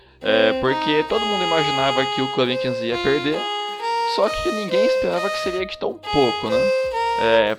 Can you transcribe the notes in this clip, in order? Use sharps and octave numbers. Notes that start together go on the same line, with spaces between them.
C4
D#4
G#4
C5
F4
G#4
A#4
D#5
C5
D#5
G#4
C5
A#4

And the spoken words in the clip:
É, porque todo mundo imaginava que o Corinthians ia perder, só que ninguém esperava que seria de tão pouco, né? É,